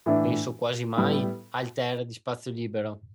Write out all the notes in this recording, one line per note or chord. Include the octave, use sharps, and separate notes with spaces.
A2 E3 A3 D4
A2 G3 B3 E4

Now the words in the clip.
penso quasi mai al ter di spazio libero.